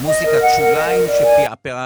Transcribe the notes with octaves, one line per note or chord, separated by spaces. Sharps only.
D#5
A#4
F#5
A#4
D#5
A#4
D5
G#5